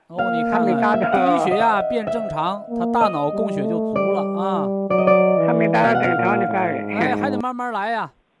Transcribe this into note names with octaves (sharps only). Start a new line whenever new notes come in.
A#3 F5
E5
F5
F#5
D#5
E5
E5
A#3
D#5
G3
A3
G3 D5
F#3 D5
D#5
D5
E3
B2 F5
F#5
F5
A#2
A2
G#2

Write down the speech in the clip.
哦，你看还没达到低血压变正常，他大脑供血就足了啊，还没达到正常的范围。哎，还得慢慢来呀。